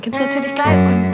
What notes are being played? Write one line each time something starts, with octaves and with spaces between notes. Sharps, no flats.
C#4
F#2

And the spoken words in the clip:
kommt natürlich gleich und